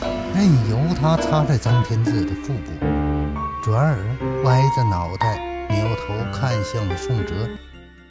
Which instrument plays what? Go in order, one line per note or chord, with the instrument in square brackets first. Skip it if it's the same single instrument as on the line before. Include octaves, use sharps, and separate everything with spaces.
[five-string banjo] G3 E5 [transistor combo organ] B3 F4
[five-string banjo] A#3 D4 E4
E4 B4
[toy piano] D4
[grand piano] D2
C#6
C3
A#5
[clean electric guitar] A#5
F4
E4
B4
G2
C5
G4
G#3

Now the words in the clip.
任由它插在张天志的腹部，转而歪着脑袋扭头看向了宋哲